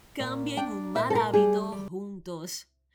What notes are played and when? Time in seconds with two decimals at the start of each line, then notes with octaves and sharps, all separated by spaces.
0.19 A#2
0.57 D4 G5
0.95 A#2 E5
1.10 A4
1.15 A#4
1.34 G3 G#4
1.72 G3